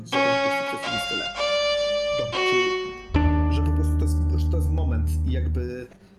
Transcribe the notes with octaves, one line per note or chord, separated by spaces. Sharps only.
C#4
F5
D5
F#4
D#2 D4